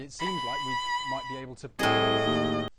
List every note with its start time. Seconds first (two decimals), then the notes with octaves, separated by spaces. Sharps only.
0.19 B5
1.79 C2 A2 G#4 D#5
2.26 D#2